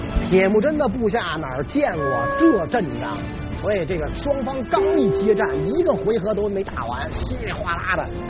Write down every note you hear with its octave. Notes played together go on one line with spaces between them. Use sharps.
F#3 A#3
C#5
G4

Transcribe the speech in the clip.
铁木真的部下哪儿见过这阵仗？所以这个双方刚一接战，一个回合都没打完，稀里哗啦的